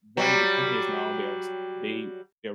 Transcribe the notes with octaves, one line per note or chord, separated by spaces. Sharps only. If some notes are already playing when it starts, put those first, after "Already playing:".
F#3 G3